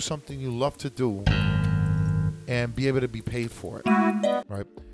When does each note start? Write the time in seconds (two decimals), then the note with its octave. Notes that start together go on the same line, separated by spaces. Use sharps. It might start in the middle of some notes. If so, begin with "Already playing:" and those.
1.26 G#1 F#2
3.86 G#3 A3 E4 F#4 D#7
4.23 B3 D5 D#5 F#5